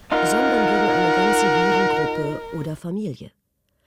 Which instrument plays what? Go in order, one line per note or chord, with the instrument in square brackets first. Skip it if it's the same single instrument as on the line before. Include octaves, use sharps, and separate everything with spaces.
[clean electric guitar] D#4 F4 [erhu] A#4 [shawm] F#5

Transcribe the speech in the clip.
sondern gegen eine ganze Virengruppe oder Familie.